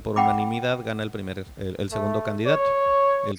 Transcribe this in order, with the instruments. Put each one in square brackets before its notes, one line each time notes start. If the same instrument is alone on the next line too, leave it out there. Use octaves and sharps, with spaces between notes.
[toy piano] F#5 G5 B5 D6
[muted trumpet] A3
C#5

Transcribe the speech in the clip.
por unanimidad gana el, primer, el segundo candidato, el